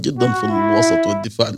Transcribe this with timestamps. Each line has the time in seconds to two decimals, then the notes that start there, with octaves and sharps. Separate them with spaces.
0.19 F#4
0.50 E4